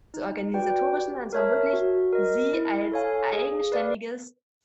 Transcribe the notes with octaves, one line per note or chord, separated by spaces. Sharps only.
D#4
F#4 B4 D5 G5
G4
A#4 C#5 E5 A5
F#4
A#4 D#5
E4
A4 C#5 F5 G#5
G#4
B4 D5 F5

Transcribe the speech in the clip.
organisatorischen, sondern wirklich sie als eigenständiges,